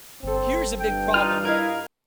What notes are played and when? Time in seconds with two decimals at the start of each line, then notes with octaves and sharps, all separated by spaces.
0.23 G1 C4 A4
0.80 G2 G5
1.14 D#4 F4 F6
1.45 E4 A#4 D#5 F5 G#6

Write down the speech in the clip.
here's a big problem